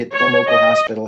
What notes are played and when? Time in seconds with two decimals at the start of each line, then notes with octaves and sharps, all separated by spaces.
0.14 C#5
0.49 D#5